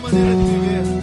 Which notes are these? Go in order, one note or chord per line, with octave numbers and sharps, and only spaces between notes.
F#3